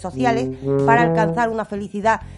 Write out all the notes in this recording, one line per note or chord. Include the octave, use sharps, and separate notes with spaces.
C3
C#3
E3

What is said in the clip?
sociales para alcanzar una felicidad